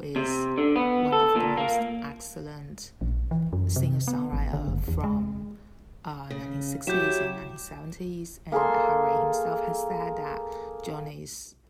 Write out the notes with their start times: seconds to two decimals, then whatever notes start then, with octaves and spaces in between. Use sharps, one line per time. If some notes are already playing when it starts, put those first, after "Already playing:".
0.16 C3
0.58 D3
0.76 B3
1.12 A4
1.36 A#2
1.57 A#3
3.01 A#1
3.31 E3
3.53 F#2
3.76 C3
4.08 B3
4.33 G#1
4.53 D3
4.68 F#1
4.88 E2
5.04 G#3
6.30 C#3
6.87 F#3 E4 G4 G6 E7
8.52 A#3 G#4 A4 C6